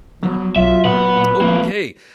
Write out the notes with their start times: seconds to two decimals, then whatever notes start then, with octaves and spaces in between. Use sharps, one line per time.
0.23 F#3 B3
0.56 B1 F#3 F4 E5
0.85 A#2 B3 B4 F#5
1.41 F3 G#3 A#3